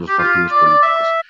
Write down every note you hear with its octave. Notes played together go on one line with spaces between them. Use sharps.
G4
F4
D5
D5
E5